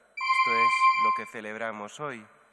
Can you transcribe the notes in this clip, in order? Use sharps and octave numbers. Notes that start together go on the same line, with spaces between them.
C6 D7